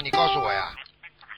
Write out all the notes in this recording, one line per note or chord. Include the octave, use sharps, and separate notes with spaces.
G4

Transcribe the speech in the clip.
你告诉我呀。